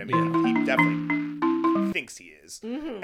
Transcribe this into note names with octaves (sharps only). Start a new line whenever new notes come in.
E3 E4
E4
A#3
D4
E3 D4
D4
C4 E4
E4
G3